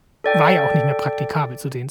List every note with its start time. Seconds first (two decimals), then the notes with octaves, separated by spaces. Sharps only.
0.24 A4 D5 G5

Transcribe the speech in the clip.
war ja auch nicht mehr praktikabel zu dem